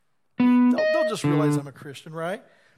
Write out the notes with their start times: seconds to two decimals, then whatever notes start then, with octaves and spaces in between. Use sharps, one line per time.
0.40 B3
0.78 D#5
1.24 D3